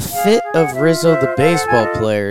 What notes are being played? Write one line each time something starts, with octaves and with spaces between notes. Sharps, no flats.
G#4 F5
F5
G#4
F#5
F4 E5
C5 E5
A4 F5
F#5
F4 G#5
D#5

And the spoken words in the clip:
fit of Rizzo, the baseball player,